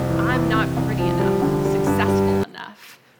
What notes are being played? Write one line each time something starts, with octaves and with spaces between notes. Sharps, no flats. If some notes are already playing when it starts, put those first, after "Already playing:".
Already playing: C2 F2
E3
E3
C3
C2
F3
G3
D3
G3
G2
G3